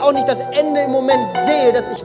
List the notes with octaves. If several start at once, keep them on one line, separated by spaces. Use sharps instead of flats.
G5
A5
F#5
F#5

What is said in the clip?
auch nicht das Ende im Moment sehe, dass ich